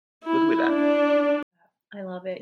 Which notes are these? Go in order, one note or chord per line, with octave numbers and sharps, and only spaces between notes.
E4
D4